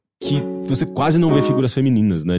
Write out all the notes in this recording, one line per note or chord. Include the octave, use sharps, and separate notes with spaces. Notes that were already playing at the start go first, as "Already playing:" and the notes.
F#3 C#4 F#4 A4
G#3 D#4 F#4